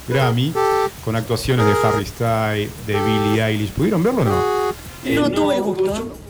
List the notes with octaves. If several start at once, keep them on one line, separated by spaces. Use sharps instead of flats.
B4
G#4 A#4
G4 A4
G#4 A#4
G4 A4
G4
F#4 G#4